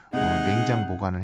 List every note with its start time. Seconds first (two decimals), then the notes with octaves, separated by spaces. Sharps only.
0.13 C3 G#3 D#4 G#4 F#5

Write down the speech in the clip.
어, 냉장 보관을